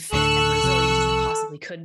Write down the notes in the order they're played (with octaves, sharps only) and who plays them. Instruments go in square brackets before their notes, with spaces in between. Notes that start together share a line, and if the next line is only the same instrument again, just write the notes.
[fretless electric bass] D2 A2 D3 [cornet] A4 [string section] C#6 E6 F#6
[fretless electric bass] C2 C3 F3